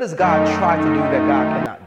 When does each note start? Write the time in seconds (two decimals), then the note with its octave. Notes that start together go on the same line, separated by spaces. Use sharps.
0.18 F#2 D#3 A3 D#4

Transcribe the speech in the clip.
does God try to do that God cannot